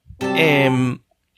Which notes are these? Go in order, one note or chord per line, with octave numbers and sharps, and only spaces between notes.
C3 F#3 G3 C4 G4 A4 A5